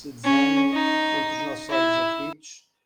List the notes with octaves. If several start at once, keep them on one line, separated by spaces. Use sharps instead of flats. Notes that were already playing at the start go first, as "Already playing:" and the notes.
C#4
D#4
E4